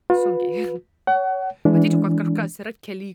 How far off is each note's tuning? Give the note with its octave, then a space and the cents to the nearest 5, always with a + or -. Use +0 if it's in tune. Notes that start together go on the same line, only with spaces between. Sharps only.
F4 +40 B4 -5
C#5 +15 F#5 +30
E3 +0 G#3 +0 D4 -25